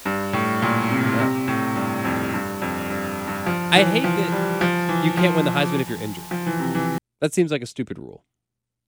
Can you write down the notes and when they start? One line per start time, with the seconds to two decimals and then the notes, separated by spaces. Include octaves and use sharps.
0.05 G2
0.33 A2
0.62 A#2
0.91 C3
1.19 C3
1.48 A2
1.76 G2
2.05 F2
2.34 G2
2.62 F2
2.90 G2
3.27 G2
3.46 F3
3.76 E3
4.04 F3
4.32 G3
4.61 F3
4.89 E3
5.17 F3
6.31 F3
6.46 E3
6.60 C3
6.75 E3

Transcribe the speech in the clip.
I don't know. I hate that you can't win the Heisman if you're injured. That seems like a stupid rule.